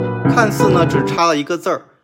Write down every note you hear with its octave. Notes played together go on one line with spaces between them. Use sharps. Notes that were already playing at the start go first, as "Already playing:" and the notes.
Already playing: A#1 A#2 F#3 B4
C#2 C#3 E3
F1 D#2 C#3 B4
D3 G3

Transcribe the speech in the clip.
看似呢只差了一个字儿，